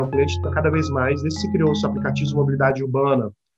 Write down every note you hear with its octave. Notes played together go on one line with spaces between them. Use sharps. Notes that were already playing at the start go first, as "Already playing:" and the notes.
Already playing: C3
F2
C3
C3
C3
G#3
G#3
C#3
C#3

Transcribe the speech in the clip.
O cliente está cada vez mais, desde que se criou os aplicativos de mobilidade urbana,